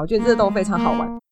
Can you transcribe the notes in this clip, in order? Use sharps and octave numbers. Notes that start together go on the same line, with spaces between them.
A#3
G#3
A#3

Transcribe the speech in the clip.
我觉得这都非常好玩。